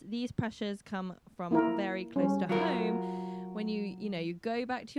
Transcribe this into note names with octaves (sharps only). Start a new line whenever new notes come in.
A#3 E4 F4 A#4
G3 C#4
F#3 F4 A#4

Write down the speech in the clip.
these pressures come from very close to home. When you, you know, you go back to